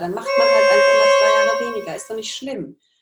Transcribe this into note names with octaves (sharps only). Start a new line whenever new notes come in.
C5 C#5